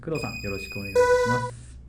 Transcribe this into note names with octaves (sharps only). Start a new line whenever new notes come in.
D#7
B4